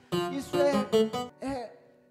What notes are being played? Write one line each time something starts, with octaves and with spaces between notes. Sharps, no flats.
F3
F3
G#3
A3
B3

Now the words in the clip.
Isso é, é,